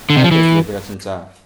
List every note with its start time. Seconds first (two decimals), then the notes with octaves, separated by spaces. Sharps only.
0.10 D3
0.17 C3
0.24 F3
0.31 E3